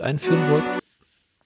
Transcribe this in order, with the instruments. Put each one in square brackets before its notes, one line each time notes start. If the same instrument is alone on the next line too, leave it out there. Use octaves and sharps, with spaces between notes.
[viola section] F#3 B3 D4 F#4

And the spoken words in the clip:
einführen wollten?